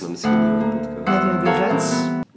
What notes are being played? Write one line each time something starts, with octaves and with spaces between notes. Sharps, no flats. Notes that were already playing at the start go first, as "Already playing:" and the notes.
D2 A2 F#5
A#3
E2 G3 C5 F#5 E6
G4 A4 A#4 C#5 F5 F#5
A#2 E3 C4
B3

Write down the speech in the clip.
maar misschien niet op de podcast. En eh, de Rens,